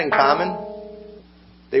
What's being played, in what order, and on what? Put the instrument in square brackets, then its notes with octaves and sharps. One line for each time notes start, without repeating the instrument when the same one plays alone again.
[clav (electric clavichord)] G#3 A3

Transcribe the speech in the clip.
in common? They